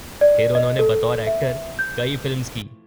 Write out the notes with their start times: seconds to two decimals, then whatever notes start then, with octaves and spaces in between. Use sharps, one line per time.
0.21 D5
0.55 D#5
0.79 A4
1.27 E5
1.79 G6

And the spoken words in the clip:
फिर उन्होंने बतौर एक्टर कई फिल्म्स की